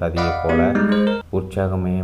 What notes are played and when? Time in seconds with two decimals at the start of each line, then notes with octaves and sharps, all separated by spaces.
0.17 D5 D#5 F5 F#5 B5 D6
0.49 B3 G4
0.75 G3 G#3 D#4
0.89 G#3 C5
1.07 A#4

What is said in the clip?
கதையைப் போல உற்சாகமே